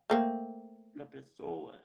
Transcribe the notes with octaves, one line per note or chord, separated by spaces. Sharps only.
A3 A#3 C4